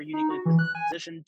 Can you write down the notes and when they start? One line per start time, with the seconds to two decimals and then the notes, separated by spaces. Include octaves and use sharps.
0.13 D#4
0.30 F#4
0.45 E3
0.59 F#6
0.75 G#5